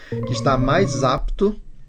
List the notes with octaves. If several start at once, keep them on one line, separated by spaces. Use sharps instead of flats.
A#2 A#4
C5
A#2
C#5
C3 C#5
C3 D5
D3 C#5
D3